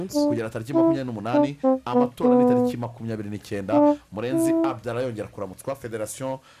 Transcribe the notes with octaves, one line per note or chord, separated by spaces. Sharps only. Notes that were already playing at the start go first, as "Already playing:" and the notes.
D4
E4
D4
C4
B3
B3
D4
E4